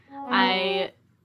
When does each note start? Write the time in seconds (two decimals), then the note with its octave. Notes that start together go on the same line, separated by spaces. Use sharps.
0.09 C#4
0.26 B3 C#4
0.43 G3
0.61 G4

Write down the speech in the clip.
I,